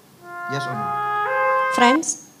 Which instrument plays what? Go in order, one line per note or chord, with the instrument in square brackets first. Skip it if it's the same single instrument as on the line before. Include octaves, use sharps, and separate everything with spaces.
[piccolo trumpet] F4
G#4
C5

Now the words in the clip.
Yes or no? Friends?